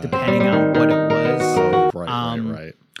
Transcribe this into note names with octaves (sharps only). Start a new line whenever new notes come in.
C4
G3
G3
D#3
D#3
D#4
A#4
B3
F#4
A#4
F#4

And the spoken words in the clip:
depending on what it was. oh, right, um, right, right.